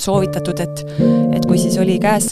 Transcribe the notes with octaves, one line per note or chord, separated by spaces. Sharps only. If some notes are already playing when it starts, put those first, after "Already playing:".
D3 D5
D#3 F#3 A#3 C5 D5
F3 F#3 A3